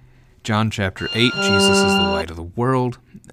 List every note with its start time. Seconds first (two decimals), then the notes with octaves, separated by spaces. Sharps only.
1.03 F6
1.37 G3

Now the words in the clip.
John chapter 8, Jesus is the light of the world.